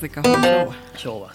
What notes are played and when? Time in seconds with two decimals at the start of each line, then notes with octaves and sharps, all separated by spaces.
0.24 B3
0.34 G4
0.43 F3